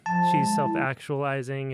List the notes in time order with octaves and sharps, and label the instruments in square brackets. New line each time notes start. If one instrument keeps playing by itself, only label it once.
[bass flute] F3 [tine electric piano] A5
[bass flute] G#3
E4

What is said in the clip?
she's self actualizing